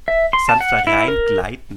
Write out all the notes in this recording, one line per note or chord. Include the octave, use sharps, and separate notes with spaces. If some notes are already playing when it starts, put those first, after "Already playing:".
E5
C6
A5
F#5
E4
A#4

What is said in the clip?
sanfter reingleiten